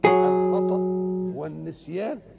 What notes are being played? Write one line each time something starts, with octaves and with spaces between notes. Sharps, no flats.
F#3 G#4